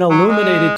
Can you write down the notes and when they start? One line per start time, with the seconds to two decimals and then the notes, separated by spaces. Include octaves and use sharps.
0.10 F#3
0.29 G#3